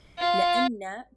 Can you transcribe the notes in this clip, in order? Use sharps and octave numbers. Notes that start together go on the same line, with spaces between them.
F4